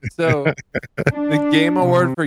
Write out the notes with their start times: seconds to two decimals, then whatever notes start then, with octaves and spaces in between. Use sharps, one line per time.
1.12 D4
1.83 C3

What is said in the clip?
so the game award for